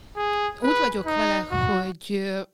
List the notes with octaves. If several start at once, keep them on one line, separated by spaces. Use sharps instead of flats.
G#4
B4
D#4
F#4